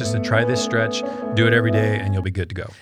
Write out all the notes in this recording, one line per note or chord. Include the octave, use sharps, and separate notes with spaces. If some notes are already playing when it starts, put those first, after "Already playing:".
Already playing: A3 B3
C#4
B3
A3
B3
C#4
B3
A3
B3
E4
C#4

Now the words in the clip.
just to try this stretch, do it every day, and you'll be good to go.